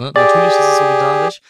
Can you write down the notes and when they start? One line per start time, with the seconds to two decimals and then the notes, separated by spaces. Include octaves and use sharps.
0.16 G4 G#4 D5